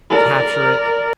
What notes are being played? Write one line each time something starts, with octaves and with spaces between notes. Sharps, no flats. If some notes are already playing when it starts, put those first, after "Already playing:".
A#4 D5